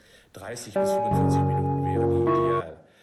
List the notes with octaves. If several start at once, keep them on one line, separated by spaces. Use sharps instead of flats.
G3 G#5
F#2 C#3 G#4 A#4
A#2
E4 C#6